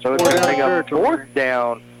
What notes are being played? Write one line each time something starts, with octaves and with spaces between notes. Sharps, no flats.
A3
C#4
F3
B3
C4